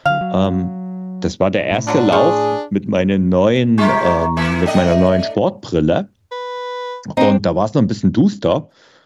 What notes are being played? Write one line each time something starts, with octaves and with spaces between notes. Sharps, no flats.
D3 F#3 F5
F#3
A2
B2 D3 F#3 D4
F3 F4 G#4 C#6
G#3 F4 G4 A#5 C#6
E3 A#3 E4
A3 D4 D#5 G5
E5
B4
C4 D4 D#4